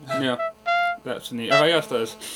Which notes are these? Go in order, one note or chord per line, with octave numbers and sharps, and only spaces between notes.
E5
E5
F5
E5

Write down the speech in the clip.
jah, täpselt nii, aga igastahes